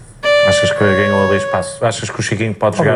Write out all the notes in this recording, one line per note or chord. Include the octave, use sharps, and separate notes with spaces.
D5
C#5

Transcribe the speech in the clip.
Achas que ganhou ali espaço? Achas que o Chiquinho pode Talvez.